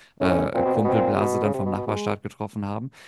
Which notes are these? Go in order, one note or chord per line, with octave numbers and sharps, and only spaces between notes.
A2 C#4
A#2 C4
B2
A#2
B2 C4
A#2
C3
B2
C#3
C3
B2
B2
B2 G#3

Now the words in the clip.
äh, Kumpelblase dann vom Nachbarstaat getroffen haben,